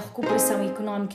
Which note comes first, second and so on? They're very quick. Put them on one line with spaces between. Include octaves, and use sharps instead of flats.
D#4 C5 G#4 C4